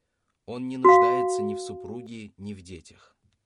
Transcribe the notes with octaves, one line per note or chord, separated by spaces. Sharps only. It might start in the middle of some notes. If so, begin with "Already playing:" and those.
F#4 F5